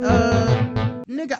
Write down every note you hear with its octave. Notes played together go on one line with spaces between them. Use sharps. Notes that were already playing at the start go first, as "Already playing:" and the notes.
Already playing: B3
F#2 A3
G2
B2
A2
A2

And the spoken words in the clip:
uh, nigga,